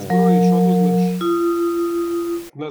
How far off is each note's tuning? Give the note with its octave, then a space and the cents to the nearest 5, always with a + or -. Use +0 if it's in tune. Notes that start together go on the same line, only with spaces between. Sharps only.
F#3 -45 A#4 -20
F4 -40 D#6 +0